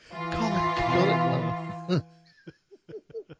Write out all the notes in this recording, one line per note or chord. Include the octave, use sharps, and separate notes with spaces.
E3 F4